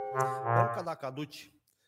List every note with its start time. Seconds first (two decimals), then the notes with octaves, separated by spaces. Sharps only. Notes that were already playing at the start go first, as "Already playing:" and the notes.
Already playing: G#4 C5 G5
0.14 C3
0.43 A#2